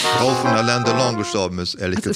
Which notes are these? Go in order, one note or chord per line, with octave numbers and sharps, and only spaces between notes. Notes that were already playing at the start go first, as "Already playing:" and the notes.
F#4 A#4 D#5
B2 C4 F#4 G#4
C#4 E4 C5 G5
G5 D#6 E6
E3 A3 G4 A4 C5
F4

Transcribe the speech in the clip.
Frau von Alain Delon gestorben ist, ehrlich das gesagt.